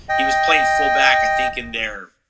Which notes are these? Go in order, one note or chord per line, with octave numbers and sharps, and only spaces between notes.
D#5 G5